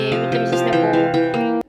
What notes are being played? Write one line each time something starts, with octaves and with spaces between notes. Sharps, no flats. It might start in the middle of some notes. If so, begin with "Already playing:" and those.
Already playing: C3 A3 G5
F3 F5
F3 G5
F3 F5
E3 G5
E3 F5
E3 G5
A#3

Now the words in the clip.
ütleme siis nagu